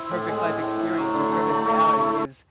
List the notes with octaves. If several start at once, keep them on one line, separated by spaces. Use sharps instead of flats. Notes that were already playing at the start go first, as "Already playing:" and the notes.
Already playing: C4 E4
A2
G#3
A2
A2
A2
F#3
D3
A3
A3
A3
A3
E4